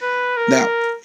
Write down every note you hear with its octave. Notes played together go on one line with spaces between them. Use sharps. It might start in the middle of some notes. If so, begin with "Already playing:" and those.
Already playing: B4
A#4